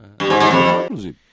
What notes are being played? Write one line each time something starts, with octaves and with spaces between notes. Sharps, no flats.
G2
G#2
G#2
F2